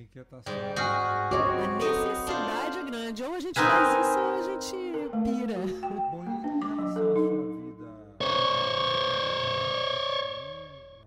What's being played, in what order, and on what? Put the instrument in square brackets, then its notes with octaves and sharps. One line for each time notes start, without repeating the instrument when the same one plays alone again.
[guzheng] G#2 G3
[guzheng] F#4 G#4 [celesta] G#5 F6 G6
[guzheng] F#3 C4 [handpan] F#4 C#5 D#5 [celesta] D6
[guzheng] B3 D#4 [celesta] A4
[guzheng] D4 F4 C5
C4 D#4 A#4 B4 G#5
[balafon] A#4
A3
F#4
G5
A#3
D4
D6
F#3
A4
D#4
[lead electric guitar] C5 C#5